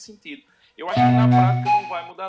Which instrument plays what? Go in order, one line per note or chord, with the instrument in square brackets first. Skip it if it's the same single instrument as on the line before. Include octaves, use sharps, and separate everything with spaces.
[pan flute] E5
[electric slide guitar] B2 [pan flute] F#5
[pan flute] F#5
G#5